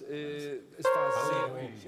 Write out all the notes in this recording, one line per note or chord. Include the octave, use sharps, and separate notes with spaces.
A#4 C5 C#5